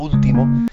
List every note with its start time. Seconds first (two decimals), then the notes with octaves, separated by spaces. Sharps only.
0.13 C#3 G#3
0.34 A#3